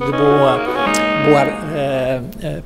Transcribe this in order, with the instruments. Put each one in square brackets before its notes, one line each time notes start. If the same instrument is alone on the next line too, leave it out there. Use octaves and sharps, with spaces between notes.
[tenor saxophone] B3
[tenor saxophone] C#4 [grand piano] D#4
[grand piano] G#4
F#4
G#4
[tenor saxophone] A#3
[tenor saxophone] B3 [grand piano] F#4
[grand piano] A#3 [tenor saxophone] C#4
[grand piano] G#3 [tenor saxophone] D#4